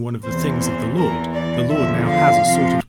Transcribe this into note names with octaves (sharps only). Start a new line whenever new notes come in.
E2 C3 E3 C5
C5
E2 E3 A#4
D5
E2 D3 F3 E5
F5
F2 C3 F3